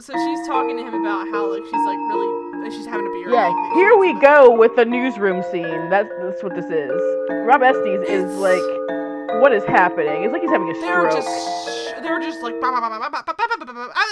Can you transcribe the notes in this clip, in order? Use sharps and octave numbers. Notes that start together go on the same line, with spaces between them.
E4 F5
A#4 A5
E4
A#4
D4 A#5
F4 A#4
D4
F4 A#4
D4 C6
A#5
A5
G4 A#4 A#5
D4
G4 A#4
F4 F5
C5 F5
D5
F4 E5
C5
D4
A4 C5
D4 E5
A4
C5
D4
A4 C5
D4 E5
A4 C5 F5
E4 F5
A4 C5 G5
E4 C6
A4 C5 A5
A5
G5
E4 F5
F5
A#4 D5
E5
E4 E5
A#4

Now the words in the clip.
so she's talking to him about how like she's like really she's having a beer. Yeah, here we go with the newsroom scene. That's that's what this is. Rob Estes it's... is like, what is happening? It's like he's having a they're stroke. Just, they're just like.